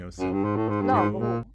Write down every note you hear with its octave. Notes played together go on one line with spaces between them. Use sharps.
F#2
G2
G#2
A2
G#2
G2
G#2
A#2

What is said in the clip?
עושה. לא, כאילו- ברור,